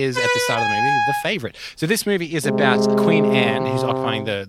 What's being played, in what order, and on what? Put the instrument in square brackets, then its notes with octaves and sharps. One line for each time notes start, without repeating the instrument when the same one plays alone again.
[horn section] B4
G#5
[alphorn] C3 [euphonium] G#3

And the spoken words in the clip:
is at the start of the movie the favorite. So this movie is about Queen Anne, who's occupying the